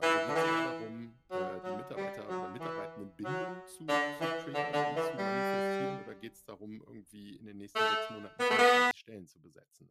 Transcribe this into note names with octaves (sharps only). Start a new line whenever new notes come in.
E3
D3
E3
F#3
F#3
G3
F#3
E3
F#3
D3
E3
D3
D3
E3
G3
A3
B3
A3
B3